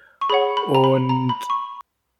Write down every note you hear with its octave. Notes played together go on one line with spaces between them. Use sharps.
C#6
G#4 C#5 F#5 B5
B5
A#5
B5
A#5
B5
C#6